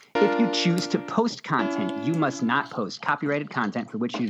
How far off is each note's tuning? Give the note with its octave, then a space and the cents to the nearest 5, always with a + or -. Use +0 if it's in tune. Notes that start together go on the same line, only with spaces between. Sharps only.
D4 -15 F4 -10 A#4 +0
C#4 +40 E4 +25